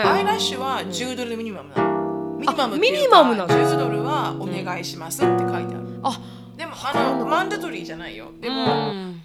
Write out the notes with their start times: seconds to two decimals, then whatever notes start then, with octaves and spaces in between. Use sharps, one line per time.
0.03 G2 F#3 A#3
1.76 G2 E3 A#3 D4
3.49 C#3 E3 B3
5.21 A#2 F#3 B3
6.94 E3 A#3 E4 G4
8.66 D3 A#3 C#4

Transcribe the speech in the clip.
アイラッシュは10ドルミニマムなの。ミニマムっていうミニかマムなんですか？10ドルはお願いしますって書いてある。あでもかあのマンダトリーじゃないよ。でも、うん。